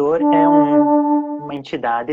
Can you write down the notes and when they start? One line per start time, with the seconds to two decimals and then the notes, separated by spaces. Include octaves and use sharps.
0.19 D4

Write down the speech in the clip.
é um, uma entidade